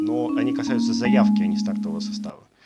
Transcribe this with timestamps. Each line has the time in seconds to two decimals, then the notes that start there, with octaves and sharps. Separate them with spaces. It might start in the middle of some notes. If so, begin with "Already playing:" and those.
Already playing: D#4
0.29 C#4
0.67 A#3
1.05 G#3